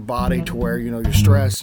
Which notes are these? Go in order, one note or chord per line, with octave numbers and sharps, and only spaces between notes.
F#3
F3
E3
F3
F3
D3
G#2
G2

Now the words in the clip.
body to where you know your stress